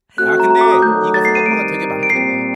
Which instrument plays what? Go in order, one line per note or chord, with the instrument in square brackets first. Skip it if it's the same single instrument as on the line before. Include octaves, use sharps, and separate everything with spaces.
[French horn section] A3 C4 F#4 [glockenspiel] F#6
[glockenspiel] F#6
A#5
A#5
D6
D#6
[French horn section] D#3 F#3 A3 [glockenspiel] G6
[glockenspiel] A6
C7
D#7
[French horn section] D#3 G3 C4 G4 A#4 [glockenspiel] D7
[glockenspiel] D7
[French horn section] A#2 G3 C4 G4 [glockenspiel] C7